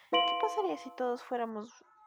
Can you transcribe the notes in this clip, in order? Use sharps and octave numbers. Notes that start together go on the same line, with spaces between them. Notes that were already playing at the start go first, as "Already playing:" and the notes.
E4 B4 F5 C6 D7 F#7